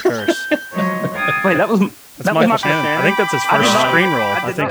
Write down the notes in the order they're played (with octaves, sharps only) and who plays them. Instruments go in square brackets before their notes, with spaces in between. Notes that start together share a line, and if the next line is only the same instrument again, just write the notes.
[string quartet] G6
F3 F#3 C#5 D#5
F5 G5 D#6 G#6 A6
[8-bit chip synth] G5 B5 D6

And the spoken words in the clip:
curse. Wait, that was That's that Michael, was Shannon. I think that's his first not- screen role. I, did think